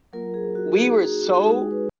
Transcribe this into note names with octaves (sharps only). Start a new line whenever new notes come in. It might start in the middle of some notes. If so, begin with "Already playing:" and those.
F#3 A#3 F4 A#4
G#4
F#4
A#3 D#4 F#4 G#4
G#4
F#4
G#3 D#4 F#4 G#4
B4